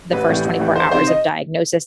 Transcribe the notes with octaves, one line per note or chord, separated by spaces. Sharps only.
A1 B4
A2 E3 G3
A1
A2 E3 G3
E2 C5
C3 D#3 C5
D#5